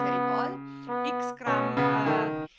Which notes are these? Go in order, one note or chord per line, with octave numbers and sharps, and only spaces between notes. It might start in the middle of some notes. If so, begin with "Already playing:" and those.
Already playing: C#3 B3
B3
B2 C#4
C#3 B3
D#3 A3